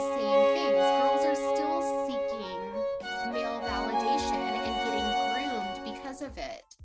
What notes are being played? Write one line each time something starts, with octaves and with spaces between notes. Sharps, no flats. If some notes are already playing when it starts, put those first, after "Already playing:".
Already playing: C#4 G#4
C#5
F#5
C#5
C#5
C#5
A#4
C#5
A#3 C#4 F#4 F#5
D#5
F#5
G#5
F#5